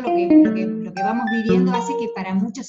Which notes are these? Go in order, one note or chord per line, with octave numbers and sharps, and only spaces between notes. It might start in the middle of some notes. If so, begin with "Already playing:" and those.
F4
D#4
A3
G5
A6
F#3
A#4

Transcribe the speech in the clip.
lo que, lo, que, lo que vamos viviendo hace que para muchos